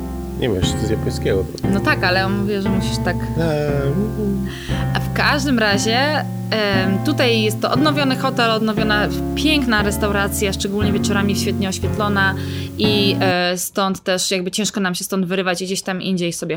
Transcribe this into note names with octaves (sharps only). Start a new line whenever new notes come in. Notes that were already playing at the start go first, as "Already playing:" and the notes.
Already playing: C2 C3 F3 C4
D#2 C#3 F3 C4
C2 A#2 F3 C4
C2 A#2 A3
C2 C3 F3
C2 C3 F#3 C4
A#2 F#3 C4
A#2 A3 C4
C3 D#3 F#3 C4
C#2 C#3 F3
D#2 C#3 A3
F#2 C#3 F3 A#3
F#2 C#3 F3
A#2 F#3 A3 C#4